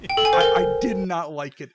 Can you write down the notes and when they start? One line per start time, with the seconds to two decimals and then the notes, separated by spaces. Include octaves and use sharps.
0.10 G5
0.17 A4
0.25 G#5
0.33 C5
0.41 A#4